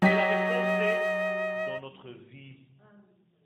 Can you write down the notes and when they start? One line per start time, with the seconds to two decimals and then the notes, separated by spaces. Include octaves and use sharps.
0.02 F#3 G4 D#5 B6